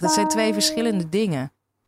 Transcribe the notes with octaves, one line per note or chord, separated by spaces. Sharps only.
D#4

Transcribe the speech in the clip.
Dat zijn twee verschillende dingen.